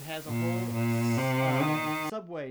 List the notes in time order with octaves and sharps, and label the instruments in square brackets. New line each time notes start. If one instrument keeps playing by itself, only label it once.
[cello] A#2
A#2
C3
D#3